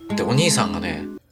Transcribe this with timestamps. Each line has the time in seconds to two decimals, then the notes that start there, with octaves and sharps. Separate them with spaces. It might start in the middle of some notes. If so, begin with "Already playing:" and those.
Already playing: E4
0.09 G#3 A3
0.34 C4
0.57 D4
0.82 F#4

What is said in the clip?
てお兄さんがね、